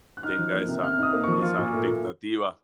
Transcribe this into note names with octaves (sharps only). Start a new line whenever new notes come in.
F#6
D#4 F6
F3
A#3
C3
C3 F6
D#4 D#6
A#3
F3 C#6
F4
A#2
A3
A#2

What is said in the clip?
tenga esa, esa expectativa,